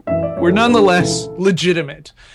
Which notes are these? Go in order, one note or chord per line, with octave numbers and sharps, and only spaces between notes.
F#2 E3 E5
D5
F#2 E3 C#5
A4
G4
G2 D3 B4
A4
C#2 C#3 E3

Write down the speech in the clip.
were nonetheless legitimate.